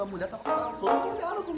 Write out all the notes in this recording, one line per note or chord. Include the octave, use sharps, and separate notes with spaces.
D3 A3 D#4
A#3 C#4 A#4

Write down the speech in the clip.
a mulher tava ficando toda molhada quando